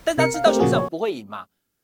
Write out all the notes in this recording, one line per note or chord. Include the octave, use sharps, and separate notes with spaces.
C3 A#4 C#7
F5
A3 C4 G4 A#4
A#2 C#3 F3 A#3 F#4 G#4
C#5